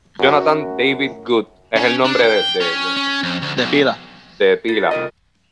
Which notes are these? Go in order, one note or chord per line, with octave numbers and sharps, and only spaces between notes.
F#2 F#4
C#4
D4
G5
C#4
C#4
F2
D2
B1
F4 A4 A6
C2 A#4 D#5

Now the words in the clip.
Jonathan David Good, es el nombre de, de- de- De pila. de pila.